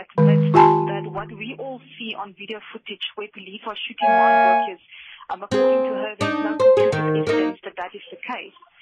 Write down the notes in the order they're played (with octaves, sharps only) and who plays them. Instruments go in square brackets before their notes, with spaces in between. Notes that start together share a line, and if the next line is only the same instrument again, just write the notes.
[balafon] D#3 G#3
F4 G4 G#5 A5 B5 C6
[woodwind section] A#3 A#4 C#5 E5 G#5
[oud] C4 G#4
D4 D#4
C5
C4 G#4
D#3
A#3 D#4